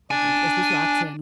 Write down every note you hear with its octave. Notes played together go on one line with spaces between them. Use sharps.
D4 G#5